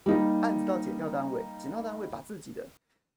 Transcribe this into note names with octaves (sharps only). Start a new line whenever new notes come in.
G3 A#3 D#4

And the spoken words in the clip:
案子到检调单位，检调单位把自己的